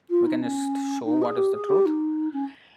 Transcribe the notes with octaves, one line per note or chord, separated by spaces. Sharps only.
F4
D#4
C#4
D#4
G#4
G4
G#4
G4
D#4
C#4